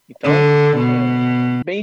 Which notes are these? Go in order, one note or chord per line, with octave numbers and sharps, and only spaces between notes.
D3
B2